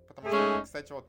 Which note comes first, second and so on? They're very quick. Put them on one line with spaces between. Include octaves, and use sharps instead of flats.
A3 G#4 G#3 C#4 D#4